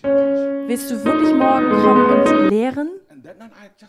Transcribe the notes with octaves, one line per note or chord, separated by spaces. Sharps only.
C#4
D#4
D#4
D#4
B3
G#3
G#3
B3
C#4
D#4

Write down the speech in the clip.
Willst du wirklich morgen kommen und lehren?